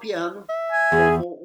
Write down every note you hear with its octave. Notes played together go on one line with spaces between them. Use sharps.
E5
G#5
E2 G#4